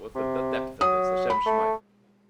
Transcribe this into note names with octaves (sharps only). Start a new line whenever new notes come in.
C3
F#3 D#6
B5
A3